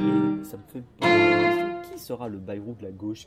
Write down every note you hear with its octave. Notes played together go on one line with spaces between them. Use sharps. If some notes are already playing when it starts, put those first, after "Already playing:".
Already playing: C3 D#3 G3 A#3
G#2 F3 A3 D4 F4